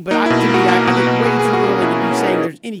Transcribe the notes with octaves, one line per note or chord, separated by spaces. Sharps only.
A#3 D#4
E4
B2
E4
A#3 F#4
A#3 A#4
B2
B4
B2
B2 G#4
G#4
A#3
F#4
A#3 C#4
B2 E4
A#3
C#4
A#3 D#4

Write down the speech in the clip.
But I, to me, I, I, think way too early to be saying there's any